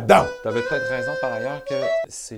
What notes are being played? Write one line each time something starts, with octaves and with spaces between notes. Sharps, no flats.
B4
B4
C5
C#5
E5